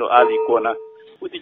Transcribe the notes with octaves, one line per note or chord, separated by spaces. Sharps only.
A4 A#5